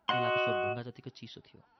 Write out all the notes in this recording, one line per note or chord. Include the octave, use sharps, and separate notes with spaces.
F#4 D#5 F#5 C6